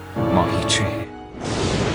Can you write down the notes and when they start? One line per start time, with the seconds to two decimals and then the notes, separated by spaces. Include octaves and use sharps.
0.16 G#1 C#2 A2 E3 C#4 E4 D5